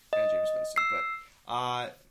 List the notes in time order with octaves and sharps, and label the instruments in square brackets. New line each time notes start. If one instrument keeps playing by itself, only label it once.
[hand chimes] D#5
E6 C7